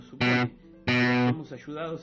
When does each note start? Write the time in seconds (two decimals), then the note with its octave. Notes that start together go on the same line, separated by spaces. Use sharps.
0.21 B2
0.88 B2